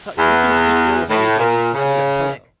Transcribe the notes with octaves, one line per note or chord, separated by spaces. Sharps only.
E2
A2
A#2
C#3